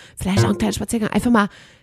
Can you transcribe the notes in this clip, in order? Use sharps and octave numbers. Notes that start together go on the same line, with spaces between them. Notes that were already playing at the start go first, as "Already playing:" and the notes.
A#2